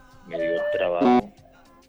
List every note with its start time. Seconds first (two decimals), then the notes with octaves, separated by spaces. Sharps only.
0.33 E5
0.37 D5
1.01 C#3
1.04 B2 F#5